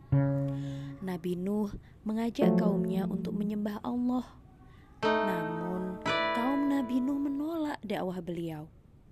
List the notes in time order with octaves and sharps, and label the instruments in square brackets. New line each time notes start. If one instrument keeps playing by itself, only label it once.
[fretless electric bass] C#3
[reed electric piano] F3 F#3 A3
[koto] A3 D#4
E4 B4 D5